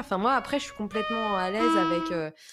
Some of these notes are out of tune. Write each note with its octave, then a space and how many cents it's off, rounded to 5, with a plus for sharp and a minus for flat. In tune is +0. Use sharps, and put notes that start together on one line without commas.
C#5 +15
D#5 -20
E4 -25